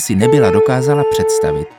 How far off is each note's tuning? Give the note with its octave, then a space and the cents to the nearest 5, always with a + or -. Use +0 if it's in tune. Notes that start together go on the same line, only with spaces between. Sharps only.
A4 +0
A4 +0